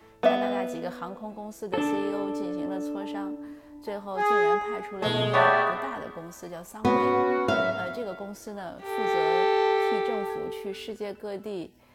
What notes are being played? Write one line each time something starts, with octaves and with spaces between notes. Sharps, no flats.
B3 E5
D4 A4
G#4
B2 G#3 A3
A3 B3 G4 C#5 D5 E5
B3 C#4 F#4
F#2 F#3 E5 F5
G4 A4